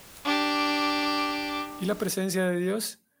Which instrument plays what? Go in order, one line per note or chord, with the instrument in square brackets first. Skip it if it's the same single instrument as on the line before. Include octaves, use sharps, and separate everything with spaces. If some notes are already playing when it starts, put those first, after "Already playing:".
[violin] D4 G4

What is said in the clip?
Y la presencia de Dios,